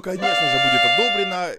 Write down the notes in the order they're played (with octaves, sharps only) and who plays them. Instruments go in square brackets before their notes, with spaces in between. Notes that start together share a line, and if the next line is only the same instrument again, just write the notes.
[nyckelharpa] D5 F5